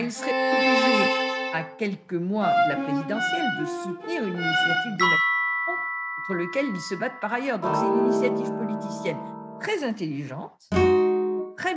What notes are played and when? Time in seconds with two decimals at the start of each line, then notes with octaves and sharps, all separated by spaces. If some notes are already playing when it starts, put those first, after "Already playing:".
0.21 C4 A4
2.42 F5
2.75 C#4
3.15 F#5
3.57 F4
4.02 A4
4.37 F#5
5.00 B5 C#6 E6 B6
7.62 D#3 G3 A3 E4
10.72 G#3 D#4 F#4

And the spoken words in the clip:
ils seraient obligés à quelques mois de la présidentielle, de soutenir une initiative des contre laquelle ils se battent par ailleurs. Donc c'est une initiative politicienne très intelligente, très